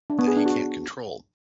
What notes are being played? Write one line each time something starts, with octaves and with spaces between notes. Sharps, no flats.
D4
B3
G#4
D4
F#4